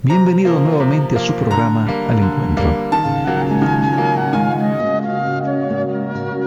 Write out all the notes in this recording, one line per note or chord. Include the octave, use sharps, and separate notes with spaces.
C3 A#5
F3 A#3
C3
F3 A#3
D3 A#5
G3 A#3
D3
G3 A#3
D#3 A5
F#3 A#3
D#3
F#3 A#3
D#3 G#5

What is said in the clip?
Bienvenido nuevamente a su programa Al Encuentro.